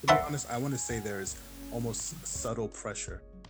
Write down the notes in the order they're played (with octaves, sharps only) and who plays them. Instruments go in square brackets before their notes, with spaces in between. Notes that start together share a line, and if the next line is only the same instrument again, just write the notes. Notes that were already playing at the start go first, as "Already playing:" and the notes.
[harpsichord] C5 E5 F#5 A5 B5 C#6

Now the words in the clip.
to be honest, I want to say there's almost subtle pressure